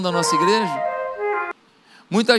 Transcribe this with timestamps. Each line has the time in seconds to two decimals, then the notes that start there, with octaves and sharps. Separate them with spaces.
0.09 A#4
0.24 C6
0.39 A#5
0.62 F5
0.76 D#5
0.85 C5
1.16 G#4
1.33 F4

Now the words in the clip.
da nossa igreja? Muita